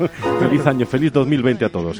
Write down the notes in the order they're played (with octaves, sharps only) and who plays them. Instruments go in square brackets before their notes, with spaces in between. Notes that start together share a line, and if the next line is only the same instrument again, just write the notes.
[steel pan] C#4 F4 G#4 B4 A#5 D#6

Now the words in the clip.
feliz año, feliz 2020 a todos.